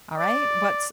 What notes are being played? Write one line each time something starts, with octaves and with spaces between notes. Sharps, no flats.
D5